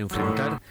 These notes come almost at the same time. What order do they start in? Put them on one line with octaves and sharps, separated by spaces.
F#3 D3 D#3 A2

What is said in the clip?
enfrentar